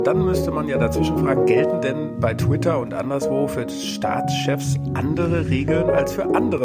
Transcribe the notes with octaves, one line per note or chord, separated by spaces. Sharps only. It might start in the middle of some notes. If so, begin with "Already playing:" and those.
Already playing: F#4 A#4
D#2
C#4 G#4 C#5
A#3
D#2 G#4 C#5
A#3 D#4 G#4
D#3 C#4 F#4
C#5
A#3 F#4 A#4
A#3 A#4 D#5
A#2
A#3
A#1
A#1
C#4
C#4
C#4
G#3 A#4 D#5
C#4
C#4
G#3
C#4 C#5 F#5
C#3
C#4
C#2
F#2
F#2
G#1
G#1
F#3 A#4 D#5
F#3 G#4 C#5
C#4
F#4
F#2 D#4 G#4